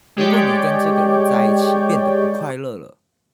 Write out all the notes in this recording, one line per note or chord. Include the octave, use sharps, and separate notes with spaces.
G#3 G4 C#5 D5 G5